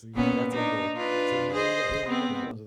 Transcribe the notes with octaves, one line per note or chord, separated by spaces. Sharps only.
A#2 B3 C#4
D4 D#4
D4 F4 B4
G#4 C5 D#5
B3 C4